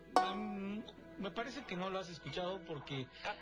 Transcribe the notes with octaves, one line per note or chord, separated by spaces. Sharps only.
F#4